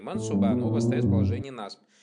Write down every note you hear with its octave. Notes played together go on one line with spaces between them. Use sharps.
A2
G2
B2
A2
A#2
B2
G2